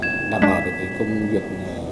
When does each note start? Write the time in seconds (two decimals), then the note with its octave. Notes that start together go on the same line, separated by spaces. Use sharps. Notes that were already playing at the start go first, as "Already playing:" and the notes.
0.02 G#6 E7
0.42 G#3 D4 B6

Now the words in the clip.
đảm bảo được cái công việc ờ,